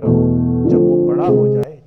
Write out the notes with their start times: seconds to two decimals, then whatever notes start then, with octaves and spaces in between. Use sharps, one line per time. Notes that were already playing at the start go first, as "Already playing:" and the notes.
0.03 E2 B2 A3
0.65 D3 F3 A3 C4
1.27 C3 G#3 C4 G#4